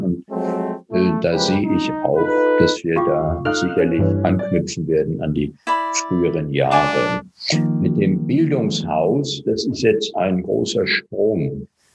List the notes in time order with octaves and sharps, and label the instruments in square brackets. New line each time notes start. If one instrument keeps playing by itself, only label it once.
[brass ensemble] F3 F#3 G#3 A3 C4
A3
C#3 F3 G#3 A#3 G4 B4
D#4
D#4 F4 A4 B4
[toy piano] F4 C#6 D6 [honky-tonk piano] F5 G5
[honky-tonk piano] D#4 F5 F#6 [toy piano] A4 [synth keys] F6
[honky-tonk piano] C#4
[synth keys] G2 E3
[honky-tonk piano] D5
[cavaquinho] E4 D5 B5
[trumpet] D4 [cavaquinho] G#5 A5 D6
[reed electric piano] D#3 F3 A#3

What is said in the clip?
Und äh, da sehe ich auch, dass wir da sicherlich anknüpfen werden an die früheren Jahre. Mit dem Bildungshaus, das ist jetzt ein großer Sprung.